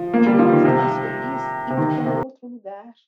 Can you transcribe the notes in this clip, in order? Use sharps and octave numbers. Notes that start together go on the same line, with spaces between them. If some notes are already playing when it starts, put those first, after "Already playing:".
Already playing: F3
A#3
G3
F3
D#3
C3
C3
D#3
C3